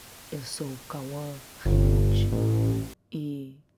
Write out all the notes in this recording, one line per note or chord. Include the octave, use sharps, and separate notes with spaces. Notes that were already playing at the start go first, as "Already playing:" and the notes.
G1
A1